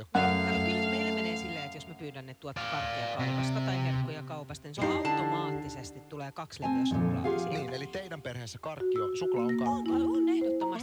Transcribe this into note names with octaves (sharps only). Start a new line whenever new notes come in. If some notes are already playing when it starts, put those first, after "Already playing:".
F#2 A3 F5 F#5
D5 F5
C3
F3 D#4 E4 G4 C7
D3 A5
C4 G#5 A5
F2 A#2 D3 F3 D#4
F4 G4 G#4 F5 F#5
F#4
E6
F#4
A#3
A#6
G#5
E4
E4
C5
A#5